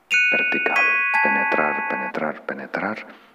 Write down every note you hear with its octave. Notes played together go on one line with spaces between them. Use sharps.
F#6 C#7 D#7 F7
C#6 G#6 B6 D#7
G#5 A5 G#6 B6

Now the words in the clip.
vertical, penetrar, penetrar, penetrar,